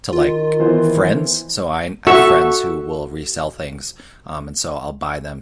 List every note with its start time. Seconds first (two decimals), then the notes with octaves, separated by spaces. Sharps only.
0.13 D#3 F4
0.60 E3 B3 C5
2.07 F#4 A4 E5 C#6 E6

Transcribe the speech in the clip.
to like friends. So I, I have friends who will resell things. Um, and so I'll buy them.